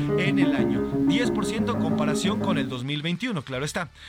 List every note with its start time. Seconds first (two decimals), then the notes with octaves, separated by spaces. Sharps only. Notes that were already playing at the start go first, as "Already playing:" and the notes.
Already playing: D3
0.08 G#3
0.25 C#3
0.42 D4
0.58 C#2
0.75 G#3
0.92 C#3
1.07 D4
1.24 C#2
1.41 G#3
1.58 G#2
1.74 A1
1.91 A1
2.07 G#3
2.25 G#2
2.41 A1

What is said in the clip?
en el año. 10% comparación con el 2021, claro está.